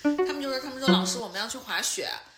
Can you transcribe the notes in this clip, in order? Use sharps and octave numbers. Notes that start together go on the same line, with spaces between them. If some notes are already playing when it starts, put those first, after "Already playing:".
D4
F#4
F#3 F4 C6 F#6